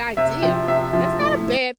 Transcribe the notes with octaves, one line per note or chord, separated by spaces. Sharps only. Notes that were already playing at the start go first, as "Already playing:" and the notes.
C3 E5
F3 G5
C3 E5
F3
A2